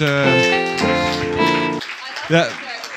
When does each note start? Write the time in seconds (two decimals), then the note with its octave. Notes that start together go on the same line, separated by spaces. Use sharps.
0.24 F3 C4 F4 A4 C5
0.52 G4
0.81 F2 D3 F3 A3 C4 F4
1.38 D3 F3 A#3 E4